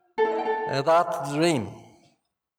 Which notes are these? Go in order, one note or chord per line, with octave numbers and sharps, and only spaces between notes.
A4
E4
D#5
G5
A4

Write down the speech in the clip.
uh, that dream.